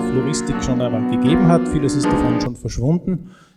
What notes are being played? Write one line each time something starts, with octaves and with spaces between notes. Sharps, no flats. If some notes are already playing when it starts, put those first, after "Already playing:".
Already playing: F#3 A#3 D4 F4
B2 F#3 D4 F#4
B3
F#3 A#3 F4
D4
A#2 F3 G#3 B3 D#4